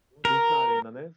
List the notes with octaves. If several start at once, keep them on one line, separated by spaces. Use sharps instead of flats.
A#4